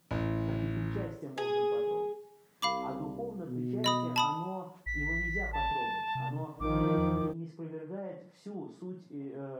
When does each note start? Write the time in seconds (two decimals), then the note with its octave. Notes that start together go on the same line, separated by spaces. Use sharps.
0.11 A1
1.38 G#4
2.62 C2 F5 B5 D6
3.48 B2
3.84 D#5 B5 D#6
4.16 A5 B5 D#6
4.86 A1 B6
5.53 A5
6.15 C3
6.60 A#1 D#3 F3 D6
6.97 E2